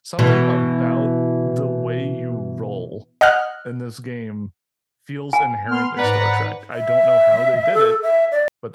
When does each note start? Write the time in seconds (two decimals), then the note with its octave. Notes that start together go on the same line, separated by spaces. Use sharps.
0.19 B2 E3
3.21 D#5 F#5 F6 F#6
5.33 G#5
5.67 B3 C6 F6
5.97 G#2 B4 D5 F#5 A#5
6.72 E5
7.74 A4
8.03 E5
8.32 D5